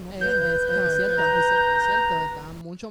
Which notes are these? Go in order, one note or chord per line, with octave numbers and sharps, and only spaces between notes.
B4 G6
A#5